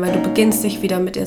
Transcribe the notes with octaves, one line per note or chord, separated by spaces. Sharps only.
B2 A#3 C#4 D#4 F#4 A#4